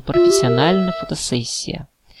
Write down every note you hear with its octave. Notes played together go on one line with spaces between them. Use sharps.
F4 E5
G4
A#4